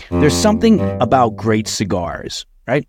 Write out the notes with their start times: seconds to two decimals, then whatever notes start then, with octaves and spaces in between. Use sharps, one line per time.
0.11 F2
0.78 G2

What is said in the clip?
there's something about great cigars, right?